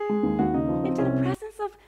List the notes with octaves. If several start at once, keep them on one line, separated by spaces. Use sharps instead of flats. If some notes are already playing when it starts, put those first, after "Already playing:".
Already playing: G#4
G#3
D#2
D#2 F#4
C#3 D#4
F3
C4
C2 C#4
C3